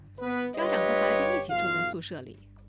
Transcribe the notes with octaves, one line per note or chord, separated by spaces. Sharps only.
B3 B4
G2 F4 G4 B4 C#5 D#5
B1 F4 F5